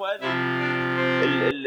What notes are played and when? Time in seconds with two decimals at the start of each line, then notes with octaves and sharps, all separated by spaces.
0.21 C3 F3 E4 E5
0.59 D4 D5
0.97 C4 C5